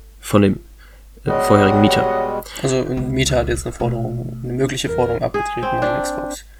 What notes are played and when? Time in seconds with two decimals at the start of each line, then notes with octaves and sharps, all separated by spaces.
1.28 B2 G3 G#3 F#4 G4 C#5 D#5 F#5
2.97 C#2
3.80 B2 A3
4.87 E2 A#4
5.34 G#4
5.63 C4
5.82 D4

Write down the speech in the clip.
von dem vorherigen Mieter. Also ein Mieter hat jetzt eine Forderung, eine mögliche Forderung abgetreten an LexFox.